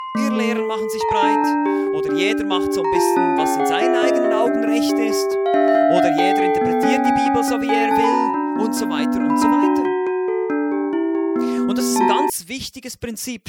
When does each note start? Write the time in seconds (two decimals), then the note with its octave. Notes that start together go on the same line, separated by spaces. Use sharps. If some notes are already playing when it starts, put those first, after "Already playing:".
Already playing: C6
0.15 A3
0.36 A4
0.58 A4
0.79 A4
1.00 A4 A#5
1.09 A5
1.17 A#5
1.23 D4
1.44 D4
1.66 G4
1.87 G4
2.09 D4
2.30 D4
2.52 G4
2.73 G4
2.84 A#5
2.95 F4 A5
3.16 C#4 A5
3.38 G#4 G5
3.59 G#4 F#5
3.81 F4 E5
4.02 C#4 D#5
4.24 G4 E5
4.46 D4
4.67 D4
4.89 G4
5.11 G4
5.32 G4
5.46 F5
5.54 D4 E5
5.68 E5
5.75 D4 F5
5.97 D4 F#5
6.18 A4 G5
6.40 A4
6.61 B3
6.72 G5
6.83 C#4 G#5
7.05 C#4 G#5
7.15 G5
7.26 C#4
7.48 C#4
7.69 A4 G#5
7.91 C#4 A5
8.04 B5
8.12 F#4 A#5
8.34 D4
8.56 B3
8.77 D4
8.99 B3
9.20 D4
9.30 B5
9.42 D4 A#5
9.63 F#4
9.85 F#4
10.07 F#4
10.28 A4
10.50 D4
10.72 G4
10.93 E4
11.15 G4
11.36 B3
11.58 B3
11.80 G4
11.96 A5
12.01 F#4 A#5